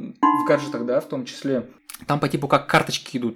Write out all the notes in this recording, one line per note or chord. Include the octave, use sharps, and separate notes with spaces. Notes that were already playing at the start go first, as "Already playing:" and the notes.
D4 D#4 F#5 B5 C6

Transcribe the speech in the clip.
в гаджетах, да, в том числе, там по типу как карточки идут.